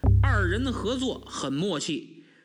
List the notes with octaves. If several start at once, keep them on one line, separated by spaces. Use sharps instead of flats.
C2 G2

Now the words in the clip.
二人合作很默契。